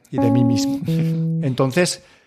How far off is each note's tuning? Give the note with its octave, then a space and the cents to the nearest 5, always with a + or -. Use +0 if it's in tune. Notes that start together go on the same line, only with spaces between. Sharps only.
C#4 -5
E3 -20